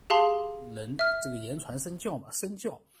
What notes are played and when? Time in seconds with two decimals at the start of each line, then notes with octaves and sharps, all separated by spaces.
0.10 G4 G#4 F5 A5 C6
0.99 E5 F6